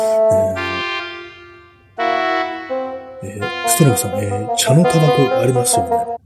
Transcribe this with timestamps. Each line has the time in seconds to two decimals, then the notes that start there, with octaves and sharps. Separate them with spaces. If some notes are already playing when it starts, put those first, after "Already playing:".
Already playing: A3
0.56 F4 G4
1.98 A#3 E4 F#4
2.70 C4
3.41 B3 F4
3.65 A#3
3.89 B3
4.12 C4
4.31 B3
4.48 A#3
4.67 A3
4.83 B3 F4
5.07 B3
5.31 C4
5.55 B3
5.73 A#3
5.91 A#3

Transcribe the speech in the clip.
えーえー、ストロムさん、えー、茶のタバコありますよね。